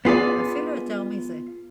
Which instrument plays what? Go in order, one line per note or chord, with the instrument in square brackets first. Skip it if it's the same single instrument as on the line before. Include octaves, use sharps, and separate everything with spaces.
[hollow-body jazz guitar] B3 F4 G#4 D5